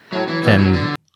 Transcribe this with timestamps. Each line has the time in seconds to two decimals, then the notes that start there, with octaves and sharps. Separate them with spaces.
0.13 A2 F#3
0.28 E3
0.43 B2 E3
0.58 F#3
0.73 D3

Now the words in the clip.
then,